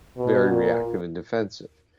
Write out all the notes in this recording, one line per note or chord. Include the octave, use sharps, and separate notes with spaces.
B2
A#2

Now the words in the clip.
very reactive and defensive.